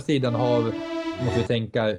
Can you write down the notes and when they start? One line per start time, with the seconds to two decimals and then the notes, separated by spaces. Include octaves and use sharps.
0.18 D4
0.61 E4
1.10 F#2 F#3 E5 A5 A#6